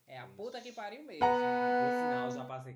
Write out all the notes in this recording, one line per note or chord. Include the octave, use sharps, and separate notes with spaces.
B3 B4 F#5 A#5